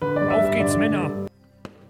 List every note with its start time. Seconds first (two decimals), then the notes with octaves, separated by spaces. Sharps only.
0.02 D3 B4
0.16 G2 D5
0.30 E5
0.41 G2 E5
0.60 D3 D5
0.79 D3
0.99 G2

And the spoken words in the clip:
auf geht's, Männer.